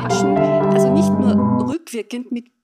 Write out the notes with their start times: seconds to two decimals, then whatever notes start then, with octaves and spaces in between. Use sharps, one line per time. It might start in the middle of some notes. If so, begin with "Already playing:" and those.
Already playing: B1
0.10 G3 F5
0.36 D3 E5
0.60 G3 E5
0.87 G2
1.13 G#3
1.38 B2